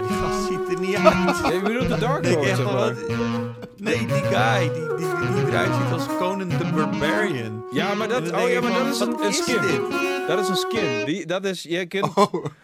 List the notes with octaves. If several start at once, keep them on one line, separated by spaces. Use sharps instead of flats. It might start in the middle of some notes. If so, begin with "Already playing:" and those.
Already playing: F#4
G#3
F#3 F4
D#4
F#4
G#4
A#4
F3 B4
D#3
B4
B2 C#5
B2 B4
A#4
A#2 A#4
B4
B4
A#2
C#3 C#5
A#2 C#5
B2 B4
A#4
F#4
F#4
F4
B2 F#4
C#3 G#4
F#4
A#2
F4
B2 D#4
C#4
B3
C#4
D#4
C#3 B3
F3 C#4
D#4
G#3
C#4
G#3 D#4
D#4
F4
F#4
G#3
A#4
B4
A#4
F#4
A#3
D#4
D#4
F4
B3 F4
B3 G#4
F#4
C#4 F4
F#4
D#4 G#4